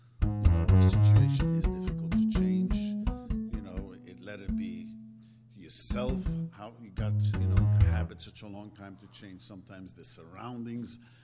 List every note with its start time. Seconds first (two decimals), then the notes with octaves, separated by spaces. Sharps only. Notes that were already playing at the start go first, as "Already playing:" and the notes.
0.22 G#2
0.45 E2
0.68 F#2
0.93 G#2
1.16 C#3
1.40 E3
1.64 F#3
1.87 E3
2.12 A3
2.35 F#3
2.70 G#3
3.07 B3
3.30 A3
3.53 B3
3.77 B3
4.48 A3
5.90 G#3
6.09 F#3
6.26 E3
6.98 G#2
7.34 F#2
7.57 G#2
7.80 E2